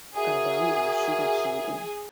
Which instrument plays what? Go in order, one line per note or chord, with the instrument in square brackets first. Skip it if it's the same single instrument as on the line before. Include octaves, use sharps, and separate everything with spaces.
[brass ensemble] F#4 A#4 E5 [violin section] G#4